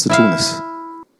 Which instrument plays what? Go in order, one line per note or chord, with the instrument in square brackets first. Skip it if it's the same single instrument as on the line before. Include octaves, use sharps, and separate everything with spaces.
[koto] E4 E5 F5